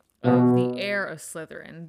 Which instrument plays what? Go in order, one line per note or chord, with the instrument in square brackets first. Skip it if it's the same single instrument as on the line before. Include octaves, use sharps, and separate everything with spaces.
[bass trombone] B2